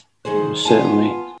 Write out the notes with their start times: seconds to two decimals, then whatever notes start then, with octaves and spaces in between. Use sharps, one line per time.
0.25 D#3 F#3 G#4 C5
0.65 B3 F4 G#5 A5